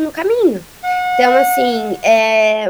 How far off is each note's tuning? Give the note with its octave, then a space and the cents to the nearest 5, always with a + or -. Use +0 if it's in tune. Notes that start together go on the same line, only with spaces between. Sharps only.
F#5 -30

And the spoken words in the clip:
no caminho. Então, assim, é,